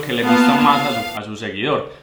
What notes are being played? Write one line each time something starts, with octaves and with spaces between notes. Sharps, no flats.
A#3 B3 F4 F5 A5
F5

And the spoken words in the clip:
que le gusta más a su, a su seguidor.